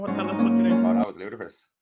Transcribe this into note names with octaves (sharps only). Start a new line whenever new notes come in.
G#2 F#3 C#4
D#4
C#4
D#4
A#3 C#4
G#2 F#3 C#4 F4